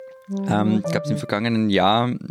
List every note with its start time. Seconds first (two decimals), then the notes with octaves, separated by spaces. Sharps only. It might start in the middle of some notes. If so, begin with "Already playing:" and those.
Already playing: C5
0.28 G3
0.50 E3
0.57 F#3
0.84 E3 D5
1.04 D3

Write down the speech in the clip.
Ähm, Gab es im vergangenen Jahr,